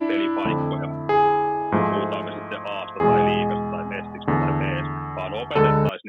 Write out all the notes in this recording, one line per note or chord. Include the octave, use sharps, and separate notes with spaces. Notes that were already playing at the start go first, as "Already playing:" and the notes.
Already playing: D4 E4
F2 D3 A3
G#4
G#2 F3 A3
E2 B2 G#3 G#4
E2 D3 A3
D2 D3 G#3 A4